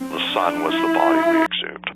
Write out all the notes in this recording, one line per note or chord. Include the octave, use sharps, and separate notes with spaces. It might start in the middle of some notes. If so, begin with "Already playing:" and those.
Already playing: C4
D4
E4